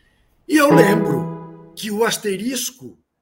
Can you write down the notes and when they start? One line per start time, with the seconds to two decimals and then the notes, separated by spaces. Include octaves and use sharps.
0.70 E3 G3 E4 G#4 B4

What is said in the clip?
E eu lembro que o asterisco